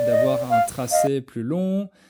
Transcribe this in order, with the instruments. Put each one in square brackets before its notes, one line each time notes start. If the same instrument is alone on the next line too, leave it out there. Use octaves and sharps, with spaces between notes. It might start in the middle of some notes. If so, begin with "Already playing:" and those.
Already playing: [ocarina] D5
[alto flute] D#5
F5
[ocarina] D#5 [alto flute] F5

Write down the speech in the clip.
d'avoir un tracé plus long,